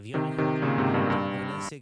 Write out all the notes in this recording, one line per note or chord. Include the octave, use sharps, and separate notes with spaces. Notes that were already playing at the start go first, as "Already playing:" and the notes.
C3 D#3
C3 D#3
A#2 C#3
G#2 C3
G2 A#2
G2